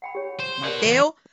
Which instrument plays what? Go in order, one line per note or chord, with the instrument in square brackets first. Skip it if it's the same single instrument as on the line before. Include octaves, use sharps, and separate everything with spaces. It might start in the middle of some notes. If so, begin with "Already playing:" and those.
[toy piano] F#5 G5 B5
G4 C#5
[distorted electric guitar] C5
[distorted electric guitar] F#4 B4 [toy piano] G4 A#4 D5
[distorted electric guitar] E2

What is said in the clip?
Mateo